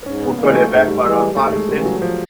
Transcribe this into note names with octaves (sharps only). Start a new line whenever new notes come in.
G#2 C#4
B3
E3 G#3 A#3
A3
G#2 G#3
G3
E3 G3 G#3
G3
D#2 A3
G#3
C#3 G3
E3
F#3
F3